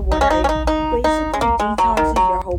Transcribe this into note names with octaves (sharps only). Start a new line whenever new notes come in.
D#4
C#4
D#4
C#4
D#4
D#4
D#4
G#3
A#3
G#3
F#3
D#3
F#3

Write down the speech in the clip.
of water. It basically detoxes your whole